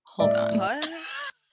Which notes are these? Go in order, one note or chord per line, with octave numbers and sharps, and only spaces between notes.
A2 D5 E5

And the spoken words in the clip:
Hold on. What?